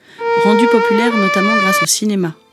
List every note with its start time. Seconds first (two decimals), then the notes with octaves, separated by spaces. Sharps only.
0.23 A#4
1.15 D5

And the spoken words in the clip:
rendu populaire notamment grâce au cinéma,